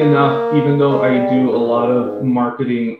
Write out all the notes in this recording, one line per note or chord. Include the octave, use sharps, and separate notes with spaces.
A#3
G#3
G3
G#2
G#2
A#2
G#2
G2
G2
G#2